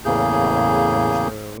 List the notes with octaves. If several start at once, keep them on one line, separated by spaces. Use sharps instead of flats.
E2 A2 C#3 A#3 G#4 G6